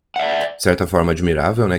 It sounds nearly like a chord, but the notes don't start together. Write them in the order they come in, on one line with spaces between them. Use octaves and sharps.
F#5 E5 D5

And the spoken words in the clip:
De certa forma admirável, né?